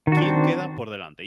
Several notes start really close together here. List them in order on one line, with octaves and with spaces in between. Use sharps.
D#3 F#4 D4 C4